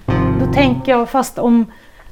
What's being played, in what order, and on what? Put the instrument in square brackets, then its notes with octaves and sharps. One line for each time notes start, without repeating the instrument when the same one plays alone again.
[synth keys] G#1 F3 [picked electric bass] C3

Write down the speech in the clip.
då tänker jag fast om,